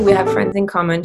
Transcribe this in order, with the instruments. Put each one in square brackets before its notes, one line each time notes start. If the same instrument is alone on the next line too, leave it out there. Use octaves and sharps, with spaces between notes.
[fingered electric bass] A2 E3 B3 D4 [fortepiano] G4
[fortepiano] A4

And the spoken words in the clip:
We have friends in common.